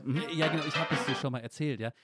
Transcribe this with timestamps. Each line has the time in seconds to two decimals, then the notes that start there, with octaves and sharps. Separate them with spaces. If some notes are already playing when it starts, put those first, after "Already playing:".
0.16 A#3
0.42 D#3 F#3 G#3 C4 F4 F#6
0.58 D5 D#6
0.74 D4 B4 C5 D#5 E5
0.90 C3 F#3 A#3 B3 C#4
1.07 D3 G3 G4 G#5 G6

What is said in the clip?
Mhm. Äh, ja, genau, ich habe es dir schon mal erzählt, ja.